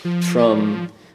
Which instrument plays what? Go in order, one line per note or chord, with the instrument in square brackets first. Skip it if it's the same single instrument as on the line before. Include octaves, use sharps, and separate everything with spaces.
[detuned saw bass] F3